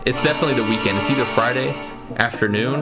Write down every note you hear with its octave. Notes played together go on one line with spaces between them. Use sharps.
A3 D4 A#4 B5 F6 C#7